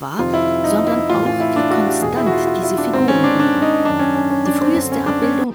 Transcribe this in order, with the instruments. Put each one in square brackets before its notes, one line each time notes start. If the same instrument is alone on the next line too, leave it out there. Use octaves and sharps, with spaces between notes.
[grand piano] F2 C3 D#3 F4
E4
D#4
E4
A2 E3 F4
F4
E4
D4
F#4
G4
E2 B2 G#4
E4
F#4
F4
F4
E4
D4
G#2 D#3 C4
C#4
D4
D4
D#4
F#2 D#3 D4
C#4
C#4
C#4
D4
C4
F#2 D3 C4
C#4
D4
C#4